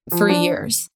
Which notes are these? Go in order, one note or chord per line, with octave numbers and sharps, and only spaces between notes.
F3
D4